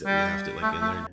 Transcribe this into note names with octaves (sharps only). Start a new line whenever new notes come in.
G3
A3
A3